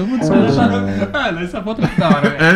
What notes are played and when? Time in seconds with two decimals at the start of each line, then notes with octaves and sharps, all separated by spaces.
0.21 D#3
0.30 G3
0.39 A2
0.48 C#3
0.57 G2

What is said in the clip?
Eu vou discutir. Mano, essa foto é da hora, velho.